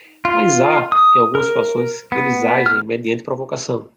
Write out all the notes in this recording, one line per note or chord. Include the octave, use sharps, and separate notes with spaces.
F4
D#6
A#4
B3
F6